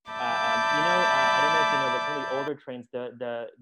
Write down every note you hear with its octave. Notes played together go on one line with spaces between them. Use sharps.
D5 E5 A5 B5 D6 G6